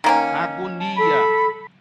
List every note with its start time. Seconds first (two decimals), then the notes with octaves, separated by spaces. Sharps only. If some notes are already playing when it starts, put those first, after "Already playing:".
0.04 D#3 A#3 C#4
0.79 A5
0.96 A4 B5